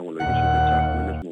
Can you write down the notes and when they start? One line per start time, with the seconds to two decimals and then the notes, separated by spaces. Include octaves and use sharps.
0.20 D#2 A#2 F#5